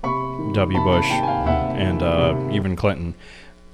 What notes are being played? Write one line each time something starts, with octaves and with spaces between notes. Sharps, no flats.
C3 B5 C#6
D#3
C3 A5 B5
A5 B5
D#3 G5 A5
G#5
F5 G5
C3 E5 F#5
D#3
C3